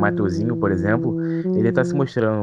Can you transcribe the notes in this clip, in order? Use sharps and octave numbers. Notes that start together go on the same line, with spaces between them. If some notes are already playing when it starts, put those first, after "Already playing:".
Already playing: F3
E3
F#3
F3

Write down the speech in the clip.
o Mateuzinho, por exemplo. Ele está se mostrando